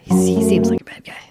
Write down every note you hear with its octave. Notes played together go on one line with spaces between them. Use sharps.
F#2 F#3
A3
A#3